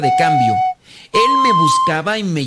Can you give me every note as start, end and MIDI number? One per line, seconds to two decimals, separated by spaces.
0.02 0.70 78
1.14 1.87 84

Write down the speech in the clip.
de cambio. Él me buscaba y me